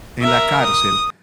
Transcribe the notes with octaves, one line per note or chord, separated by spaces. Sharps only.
A#4 E5
D#6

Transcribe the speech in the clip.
en la cárcel